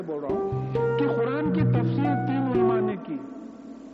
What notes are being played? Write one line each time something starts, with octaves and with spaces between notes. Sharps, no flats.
G4
C3
A#4
F#3
B2
E4
F#5
F#4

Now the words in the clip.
بول رہا ہوں کہ قرآن کی تفسیر تین علماء نے کی۔